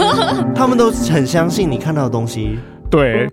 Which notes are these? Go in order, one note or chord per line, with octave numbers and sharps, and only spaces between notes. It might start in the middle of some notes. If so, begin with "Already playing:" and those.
Already playing: F3 G3
C3
C3
A#2
C3
A#2
C3
C#3
D#3
F3
G3
G#3